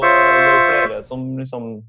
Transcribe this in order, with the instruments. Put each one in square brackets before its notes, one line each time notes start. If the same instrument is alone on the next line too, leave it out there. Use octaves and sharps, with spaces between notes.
[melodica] F4 C5 E5 C#6